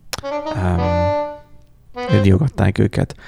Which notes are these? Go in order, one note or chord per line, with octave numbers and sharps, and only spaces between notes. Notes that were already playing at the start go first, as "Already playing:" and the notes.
C#4
D4
D#4
B3 D4
B3
C4